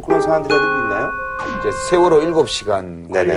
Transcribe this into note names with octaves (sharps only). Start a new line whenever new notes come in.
D#4 G4 G#4
C4 G#4 C#6 F#6 D#7
C5